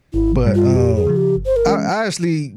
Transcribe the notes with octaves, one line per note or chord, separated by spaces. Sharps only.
G#1 E4
G2 G3
F4
F2 G4
G#4
C#3 F3
G4
G1
C5
A#4
E3 G#3 C#4